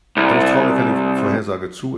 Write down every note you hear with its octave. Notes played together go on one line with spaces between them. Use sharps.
C2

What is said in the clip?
also ich traue mir keine Vorhersage zu.